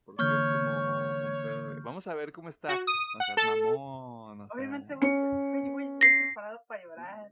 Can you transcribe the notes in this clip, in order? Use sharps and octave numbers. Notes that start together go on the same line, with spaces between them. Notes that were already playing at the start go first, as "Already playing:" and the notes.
D3 E3 A#3 C#5 C#6 F6 G6
F#4
D#6
F#5
A4
C#4 C#7
A#6 C7